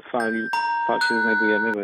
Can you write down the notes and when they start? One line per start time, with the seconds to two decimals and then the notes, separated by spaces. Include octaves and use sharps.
0.20 G6
0.53 A#5
1.01 F#6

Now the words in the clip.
fali, fal się znajdujemy, bo